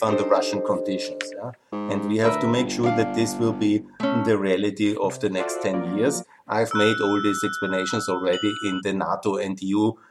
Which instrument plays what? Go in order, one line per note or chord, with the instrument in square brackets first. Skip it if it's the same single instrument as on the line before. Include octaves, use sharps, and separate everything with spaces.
[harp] D4 D#4 G4 A4 C5
[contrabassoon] G#2
[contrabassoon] D2 [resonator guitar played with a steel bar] A#4 B4 E5
[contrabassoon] G1
[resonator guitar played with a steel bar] D4 F5
A3 C#4
[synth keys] C3
F4 F#4 A4 C5 D5 E5
F3 F#3 A#3 F4 A#4 D5
[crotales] E6 F#6
F#7